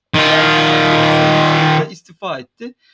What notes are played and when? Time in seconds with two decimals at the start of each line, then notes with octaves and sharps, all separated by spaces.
0.14 D#3 F4